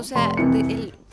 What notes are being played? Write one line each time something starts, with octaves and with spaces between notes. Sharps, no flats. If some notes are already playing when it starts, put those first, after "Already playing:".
F1 C6
C2 F2 E3 C#7